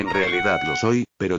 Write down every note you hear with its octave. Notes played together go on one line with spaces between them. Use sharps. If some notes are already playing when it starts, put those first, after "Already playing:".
A#5
C#5
C5
C#6
F#5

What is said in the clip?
en realidad lo soy, pero